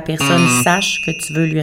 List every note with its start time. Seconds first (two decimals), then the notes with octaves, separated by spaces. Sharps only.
0.20 C#3 F7
0.33 C3
0.38 D#7
0.46 B2 E7